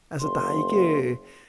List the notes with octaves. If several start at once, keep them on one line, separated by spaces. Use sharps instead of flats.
F#1 C6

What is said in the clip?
Altså, der er ikke,